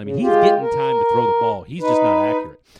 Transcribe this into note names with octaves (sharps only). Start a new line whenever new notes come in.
C#3
G#3 F4 G4
A#4
D#4 B4